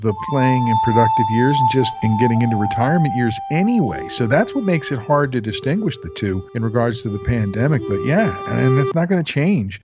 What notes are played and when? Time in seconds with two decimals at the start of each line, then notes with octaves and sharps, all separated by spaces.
0.09 A5
0.18 C6
0.28 A5
1.62 A5
1.82 G5
2.01 A5
2.20 A5
2.34 E5
2.39 G5
3.85 E4
3.94 G4
5.48 G4
5.62 A4
5.75 G4
7.02 G4
7.66 E4
7.79 G4
8.17 G4
8.56 G4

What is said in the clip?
the playing and productive years and just and getting into retirement years anyway. So that's what makes makes it hard to distinguish the two in regards to the pandemic. But yeah, and it's not going to change.